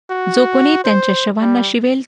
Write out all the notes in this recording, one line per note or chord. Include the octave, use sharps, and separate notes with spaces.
F#4
C5
G3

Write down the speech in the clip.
जो कोणी त्यांच्या शवांना शिवेल